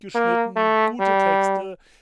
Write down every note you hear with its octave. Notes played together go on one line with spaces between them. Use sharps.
A#3
A3
G3